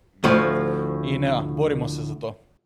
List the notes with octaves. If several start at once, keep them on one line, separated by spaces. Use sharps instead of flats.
D2 A2 F3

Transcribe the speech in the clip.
Da. I ne, borimo se za to.